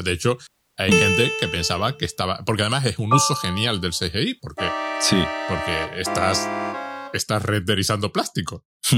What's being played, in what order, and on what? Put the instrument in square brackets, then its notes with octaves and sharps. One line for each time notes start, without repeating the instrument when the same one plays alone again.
[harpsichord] A4
[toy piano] C#5 A5 D6
[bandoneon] D#4 G4 D5 E5
G#2 E4 F4 G4
C#4 C5 C#5